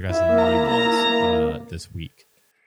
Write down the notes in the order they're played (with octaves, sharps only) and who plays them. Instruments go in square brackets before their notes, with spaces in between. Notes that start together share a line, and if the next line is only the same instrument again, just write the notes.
[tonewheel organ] E4 [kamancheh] E5
[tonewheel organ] A#3
[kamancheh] A#5
[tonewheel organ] E4
[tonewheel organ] A#3 [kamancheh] A#5
[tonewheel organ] E4
[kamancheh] A#5
[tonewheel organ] A#3